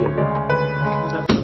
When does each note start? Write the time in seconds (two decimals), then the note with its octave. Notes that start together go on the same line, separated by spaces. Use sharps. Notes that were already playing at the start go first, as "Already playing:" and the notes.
Already playing: D2 C#5
0.17 C#3 G#3 D5
0.49 D2 B4
0.81 C#3 G#3